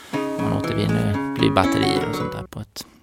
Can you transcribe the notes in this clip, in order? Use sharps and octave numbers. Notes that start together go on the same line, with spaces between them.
C#3 D#4
C#3
E3
G#3
C#3
C#3
C#4 E4
F#4
D3
B4
A#4
F#3
B4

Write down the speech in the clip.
Man återvinner blybatterier och sånt där på ett